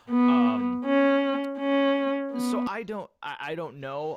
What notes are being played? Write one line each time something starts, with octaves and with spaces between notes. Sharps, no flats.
B3
C#4
C#4
B3